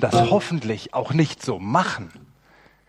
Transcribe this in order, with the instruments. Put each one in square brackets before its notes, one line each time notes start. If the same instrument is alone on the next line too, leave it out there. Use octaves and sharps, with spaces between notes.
[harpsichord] A#2 F3